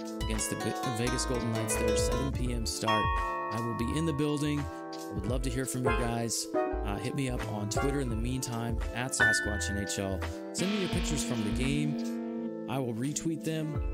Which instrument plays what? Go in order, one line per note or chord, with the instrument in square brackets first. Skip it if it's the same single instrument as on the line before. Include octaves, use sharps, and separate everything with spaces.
[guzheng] B5
C#5
F#4
F4
D#4
A3
A2
B4
E4
F4
[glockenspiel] A#5 C#6 A#6 D#7
[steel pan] G#4 A4 C5 F5 G#5
D#4 F#4 D#5
G4 C#5 F5
[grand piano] F#6 A6
[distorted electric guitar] A#3 E5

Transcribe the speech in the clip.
against the Vegas Golden Knights. There, 7 p.m. start. I will be in the building. I would love to hear from you guys. Uh, hit me up on Twitter in the meantime at Sasquatch NHL. Send me your pictures from the game. I will retweet them.